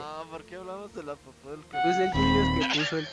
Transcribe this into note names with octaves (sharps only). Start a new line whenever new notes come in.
F#5
D#1 D#2 C4 B5